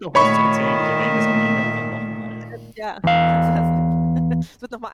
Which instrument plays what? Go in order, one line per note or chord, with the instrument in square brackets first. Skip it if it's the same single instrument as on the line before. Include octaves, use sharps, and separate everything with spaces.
[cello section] A#2 A3 [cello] D#3 E5 [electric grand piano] C#5 B5 C#6
[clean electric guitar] E2 F5